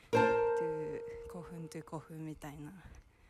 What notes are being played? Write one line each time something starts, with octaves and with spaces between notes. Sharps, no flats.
A#4 C5 A5